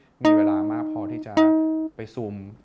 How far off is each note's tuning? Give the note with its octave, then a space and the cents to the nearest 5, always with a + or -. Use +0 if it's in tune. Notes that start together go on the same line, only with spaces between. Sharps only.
D#4 +0
D#4 +30